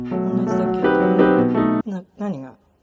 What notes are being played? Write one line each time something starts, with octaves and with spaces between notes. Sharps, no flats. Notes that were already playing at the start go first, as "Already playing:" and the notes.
Already playing: B2
F#3 A3
B2
F#3 A3
F#3
C4 D#4 G4 B4
F#3
C4 D#4 G4 B4
B2
A3 D#4